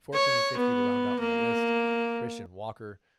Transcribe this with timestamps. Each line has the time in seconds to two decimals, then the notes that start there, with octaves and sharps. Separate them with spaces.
0.13 C#5
0.57 B3
1.19 A#3